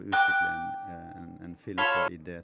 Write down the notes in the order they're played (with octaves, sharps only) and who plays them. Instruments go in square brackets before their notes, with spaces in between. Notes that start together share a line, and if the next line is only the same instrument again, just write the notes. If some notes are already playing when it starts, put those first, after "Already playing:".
[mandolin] G5 D6 F#6
F4 A4 C#5 B5